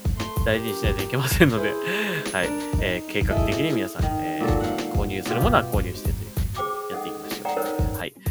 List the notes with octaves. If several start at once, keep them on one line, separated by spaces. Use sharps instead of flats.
A3 C6
G4 A#4
E4 G#4 B4 C5
D4 A#4
D#4
E4 G#4 A4 D#5 E5
D#3
A#2 F#3 A4
F5 F#5
B2 F4 G4
F#4
G#4 C5 G5 D6
C#4 D#4 A4 D#5 F#5
A4 D5 F#5 G5 A#5
C#4 D#4 A#4 C5 C#5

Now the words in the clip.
大事にしないといけませんので、はい、えー、計画的に皆さん、えー、購入するものは購入してという感じでやっていきましょう。はい。